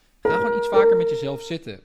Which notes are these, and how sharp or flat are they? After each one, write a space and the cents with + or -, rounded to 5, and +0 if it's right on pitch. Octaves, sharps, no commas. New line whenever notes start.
A#4 +25
A#4 -25